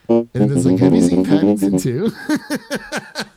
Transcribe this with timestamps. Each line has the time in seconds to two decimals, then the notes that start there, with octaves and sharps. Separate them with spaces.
0.09 A#2
0.39 G#2
0.54 F2
0.65 F2
0.70 F#2
0.81 F#2
0.91 E2
0.96 F#2
1.00 F2
1.11 F2
1.16 F#2
1.31 G2
1.42 G2
1.47 G#2
1.62 G2
1.72 F#2